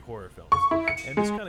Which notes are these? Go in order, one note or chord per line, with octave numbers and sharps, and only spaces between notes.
C#6
E4
C#7
G#3